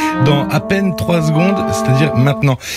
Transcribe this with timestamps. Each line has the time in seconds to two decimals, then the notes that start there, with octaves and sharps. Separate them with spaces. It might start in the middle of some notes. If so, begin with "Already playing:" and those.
Already playing: D#4
0.09 F3
0.34 G3
0.58 A3
1.34 G4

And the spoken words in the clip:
dans à peine trois secondes, c'est-à-dire maintenant.